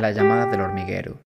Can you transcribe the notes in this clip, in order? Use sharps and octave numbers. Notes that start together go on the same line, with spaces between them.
G4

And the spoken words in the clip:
La llamada del hormiguero.